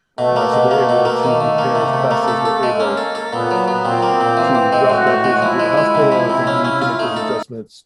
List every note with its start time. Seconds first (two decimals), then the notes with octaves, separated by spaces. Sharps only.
0.18 B2 A3
0.36 A#3
0.53 B2
0.71 A3 A#3
0.89 B2
1.05 A#3
1.23 D#3 A3
1.41 D#3
1.58 A#3
1.75 C3
1.93 C3
2.11 A#3
2.28 A4
2.45 A4
2.63 G#3
2.80 A#3 C#4
2.97 A4
3.15 A4
3.33 A#2 B3
3.51 F#3
3.68 F#3
3.85 A#2 C4
4.02 A#3
4.21 A#2
4.37 E3
4.55 E3
4.72 G#3
4.90 A2 F#4
5.07 A2
5.24 G#3
5.42 F3 E4
5.59 G#3
5.77 G#3
5.95 C3
6.12 F3
6.30 C3
6.47 C#4
6.64 C#4
6.82 F4
6.99 A3 D#4
7.17 A4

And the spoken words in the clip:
uh, so they're able to prepare as best as they're able to route that patient through the hospital, and if they need to make those adjustments